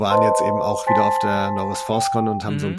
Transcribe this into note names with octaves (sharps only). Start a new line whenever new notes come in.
B4 C5 D#5 A5 C6
C5 G#5 A5 C6 A6 B6
G5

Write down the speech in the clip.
waren jetzt eben auch wieder auf der Norris ForceCon und haben so ein Mhm.